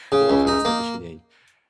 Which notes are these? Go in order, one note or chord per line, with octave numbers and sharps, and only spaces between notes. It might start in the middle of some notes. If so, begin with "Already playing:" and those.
C#3
C#2
D#4
A#3